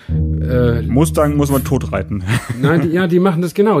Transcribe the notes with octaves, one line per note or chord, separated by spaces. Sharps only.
D#2 D#3